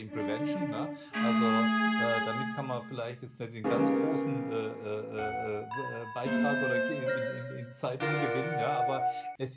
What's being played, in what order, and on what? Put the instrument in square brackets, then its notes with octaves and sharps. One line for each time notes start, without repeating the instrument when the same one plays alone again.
[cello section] D4
[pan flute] A3 [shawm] G#4
[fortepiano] C#3 G#3 A#3 B3 G4
F#5
[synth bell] B5 G#6
[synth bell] A#3 B3 [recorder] C5
[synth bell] C#5 F6 A#6
[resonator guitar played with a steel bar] D4 F4 A#4 [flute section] F#5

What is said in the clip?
in prevention. Ne? Also äh, damit kann man vielleicht jetzt nicht den ganz großen äh, äh, äh, Beitrag oder in, in, in Zeitungen gewinnen, ja? aber es